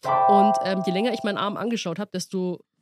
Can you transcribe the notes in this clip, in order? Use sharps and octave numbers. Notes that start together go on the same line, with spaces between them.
C5 E5 G5 A5 B5 D6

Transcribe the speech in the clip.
Und ähm, je länger ich meinen Arm angeschaut habe, desto